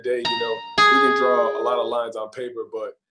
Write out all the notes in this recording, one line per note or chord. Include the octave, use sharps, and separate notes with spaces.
A#5
G#4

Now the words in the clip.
day, you know, we can draw a lot of lines on paper, but